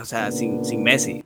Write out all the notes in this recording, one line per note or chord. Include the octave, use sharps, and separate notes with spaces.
A#2 C#3 A#3 B3 D4